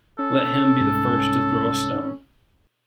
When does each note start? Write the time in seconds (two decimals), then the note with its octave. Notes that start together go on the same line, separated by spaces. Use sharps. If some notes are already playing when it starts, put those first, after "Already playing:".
0.19 C#4 A4
0.81 C2 G#2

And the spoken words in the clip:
let him be the first to throw a stone.